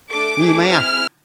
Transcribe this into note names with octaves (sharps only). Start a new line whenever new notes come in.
A3 D4 A4 D6
A3 D4 G#4
C4 E4 G#4 F6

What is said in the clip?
มีไหมอะ